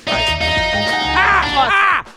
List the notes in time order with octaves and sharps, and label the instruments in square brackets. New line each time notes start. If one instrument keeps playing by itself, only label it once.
[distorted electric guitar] D#4 [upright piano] D5 E5
[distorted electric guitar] D#4 [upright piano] D#5 F5
[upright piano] F5 G5
F#5 G#5
G#5 A#5
B5 C#6
[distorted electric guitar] D4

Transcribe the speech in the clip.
Vai. Ah! Ah!